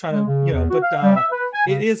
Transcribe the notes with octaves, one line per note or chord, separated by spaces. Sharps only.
G#3
C#3
E2
F#4
F5
G3
E5
B4
G#5
C#3